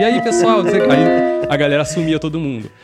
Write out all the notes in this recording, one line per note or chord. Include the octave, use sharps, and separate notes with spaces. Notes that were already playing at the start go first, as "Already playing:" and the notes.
Already playing: F5
A#3
F4
A#3
G#4 D#5
C5
C4
F5
F4 D#5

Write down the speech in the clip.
E aí, pessoal? Aí a galera assumia todo mundo.